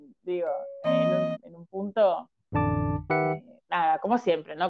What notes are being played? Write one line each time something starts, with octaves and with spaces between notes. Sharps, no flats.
C#5
E3 A#3 C4 D#5
A1 F2 D3 D4 A5 D6
D#3 G4 B4 E5 F#5 C#7